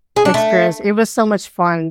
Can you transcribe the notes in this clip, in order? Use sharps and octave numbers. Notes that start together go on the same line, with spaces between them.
G#4
D4
A3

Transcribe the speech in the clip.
experience. It was so much fun.